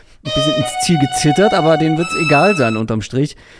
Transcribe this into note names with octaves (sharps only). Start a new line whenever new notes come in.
D#5
F#5
E6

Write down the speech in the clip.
ein bisschen ins Ziel gezittert, aber denen wird es egal sein unterm Strich.